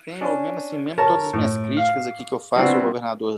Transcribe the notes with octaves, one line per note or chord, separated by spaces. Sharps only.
C#4 D4
A#4 C#5 A5 A#5
A2
F5
G3 B3 C4 D4 E4 F#4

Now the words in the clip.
Tenho mesmo assim, mesmo todas as minhas críticas aqui que eu faço ao governador